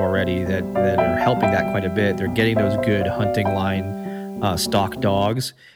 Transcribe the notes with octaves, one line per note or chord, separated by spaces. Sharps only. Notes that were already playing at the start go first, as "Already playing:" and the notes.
Already playing: C5 E5
B1
G3
B2 D5 F5
E5 G5
B1
F5 A5
G3
E5 G5
G3
B2
B1
B1 C5 E5
C5 E5
B1
D5 F5
B2
D5 F5
G3 E5 G5
G3
G3
D2
D2
C3